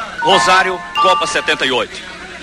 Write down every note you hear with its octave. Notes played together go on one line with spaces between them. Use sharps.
A#5 F#6
F5 G#5 C6 D#6 A6 C7
A5 D6 F#6 F7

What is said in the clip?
Rosário, Copa 78.